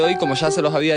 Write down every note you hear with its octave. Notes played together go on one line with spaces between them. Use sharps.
F#4 G5
G5
G4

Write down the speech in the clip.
hoy, como ya se los había